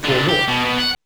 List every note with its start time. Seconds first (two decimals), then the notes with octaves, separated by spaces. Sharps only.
0.04 A#2 D3
0.29 G4
0.48 B2
0.65 B2
0.79 F#5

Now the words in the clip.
pågår.